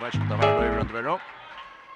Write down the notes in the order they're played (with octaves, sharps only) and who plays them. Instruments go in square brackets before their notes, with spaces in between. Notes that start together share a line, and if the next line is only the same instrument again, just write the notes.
[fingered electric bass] G#2 D#3 B3
[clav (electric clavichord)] G#4 D5 E5
[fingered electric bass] A#1 A3 B3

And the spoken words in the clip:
Vet inte om det var löv runt där då.